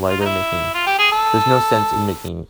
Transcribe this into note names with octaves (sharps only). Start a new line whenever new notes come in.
F4
D#4
E4
F4
G4
G#4
A4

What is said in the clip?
why they're making there's no sense in making